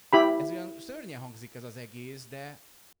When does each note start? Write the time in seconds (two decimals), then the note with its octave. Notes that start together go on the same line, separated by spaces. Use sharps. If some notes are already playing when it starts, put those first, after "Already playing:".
0.13 E4 G4 B5